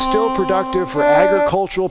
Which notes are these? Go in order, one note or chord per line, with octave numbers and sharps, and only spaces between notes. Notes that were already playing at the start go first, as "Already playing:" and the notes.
Already playing: C4
D4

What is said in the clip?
still productive for agricultural